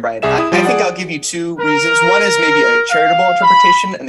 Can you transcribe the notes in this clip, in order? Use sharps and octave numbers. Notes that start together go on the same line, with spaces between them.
C2 G#4 E5 E7
E4 D#6
F3 G3 F4 A6 D7
G#4 D5 F#5
A#4
F5
B5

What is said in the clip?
Brian. I, I, think I'll give you two reasons. One is maybe a charitable interpretation, and